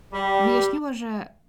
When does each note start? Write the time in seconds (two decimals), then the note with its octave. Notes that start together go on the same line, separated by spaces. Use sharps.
0.13 G3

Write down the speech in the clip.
Wyjaśniła, że